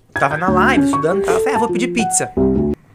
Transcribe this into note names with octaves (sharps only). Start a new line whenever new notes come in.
G#6
G6
D2
C#4
C#6
G4
A4
A5
F3
F#5
C2
D2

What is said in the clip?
Tava na live, estudando e tal. Eu falei, ah, vou pedir pizza.